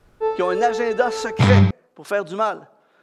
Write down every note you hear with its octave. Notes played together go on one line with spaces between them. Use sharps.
A4
B1 G2